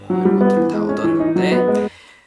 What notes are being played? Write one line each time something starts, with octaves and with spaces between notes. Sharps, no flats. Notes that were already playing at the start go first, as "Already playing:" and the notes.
F#3
G3
B3
E3
G#3
C#4
E3
D#4
F#3
B3
G#3